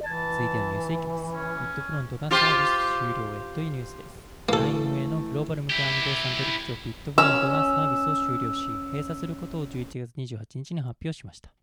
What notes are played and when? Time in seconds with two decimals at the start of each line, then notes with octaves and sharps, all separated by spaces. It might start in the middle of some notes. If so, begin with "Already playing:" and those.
0.04 E3 A5
1.33 C#4
2.31 F4 G4 C5
4.49 E3 A3 A#3 A4
5.70 E4 G4
7.18 C#4 E6